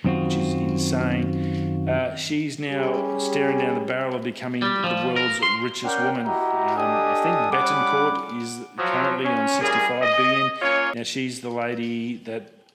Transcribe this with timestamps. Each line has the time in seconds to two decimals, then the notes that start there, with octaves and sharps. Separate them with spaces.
0.04 F#2 D#3 C4 D#4 F4 F#4
2.70 G3 C#4 G4 G#4
4.62 G3
4.84 F3
5.16 A#4
5.43 C6
5.84 C#4 A#4 D5 F#5 G5
6.25 E4 F#4 G4 D#5 A#5
6.76 D4 G4 A4 D#5 G#5 D#6
7.52 G3 C#4 F#5 B5 D6
8.78 F3 F#3
9.24 C#4
9.61 A2 G3 A#3 G#4
10.02 D#5
10.62 A#3 C#4 F4 C#5